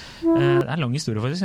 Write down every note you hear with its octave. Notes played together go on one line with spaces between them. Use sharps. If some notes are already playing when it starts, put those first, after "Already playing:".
E4
F4